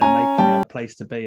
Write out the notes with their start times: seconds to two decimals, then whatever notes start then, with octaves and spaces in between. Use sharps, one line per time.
0.01 C#4 G#5 A#5
0.38 G3 G5 A5